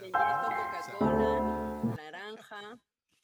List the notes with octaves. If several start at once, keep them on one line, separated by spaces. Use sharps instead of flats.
F5 G5 G#5 C6 E6 G6
C6 C7
D2 A3 C5 A5
A#2